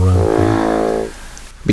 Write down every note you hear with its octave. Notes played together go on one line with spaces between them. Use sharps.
A1